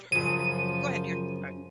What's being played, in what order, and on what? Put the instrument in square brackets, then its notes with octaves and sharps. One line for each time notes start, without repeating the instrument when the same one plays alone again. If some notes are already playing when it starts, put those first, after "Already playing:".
[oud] F#2 C#3 [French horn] F3 [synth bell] D#7